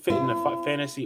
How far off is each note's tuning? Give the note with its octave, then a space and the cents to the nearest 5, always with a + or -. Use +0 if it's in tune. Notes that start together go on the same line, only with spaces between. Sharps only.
C4 +0 E4 +45